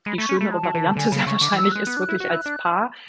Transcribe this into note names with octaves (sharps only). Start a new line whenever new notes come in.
G#3 B5
A3
C#6
C#4
A3 B5
G#3 A5
F#3
E3
D3
D3 G#5
C#3 B5
C#3 C#6
D3 D6
E3
E6
F#3
G#3 F#6
B3
D4
E4
F#4
E4
D4